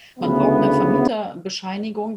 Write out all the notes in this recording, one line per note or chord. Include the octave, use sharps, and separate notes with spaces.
D2 C#3 E3 B3